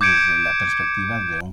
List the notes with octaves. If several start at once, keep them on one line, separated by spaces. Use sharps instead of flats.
D6 G6 G#6 C#7 D7